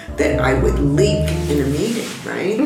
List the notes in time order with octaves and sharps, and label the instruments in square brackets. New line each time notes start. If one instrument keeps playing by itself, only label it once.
[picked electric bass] D2 D3
[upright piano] D4 A4 D#5
[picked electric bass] C2 C3
[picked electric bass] A#1 A#2 [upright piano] G3
[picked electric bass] D2 D3
[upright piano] D4 A4 D#5
[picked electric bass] D#2 D#3
[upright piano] F3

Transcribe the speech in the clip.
that I would leak in a meeting, right?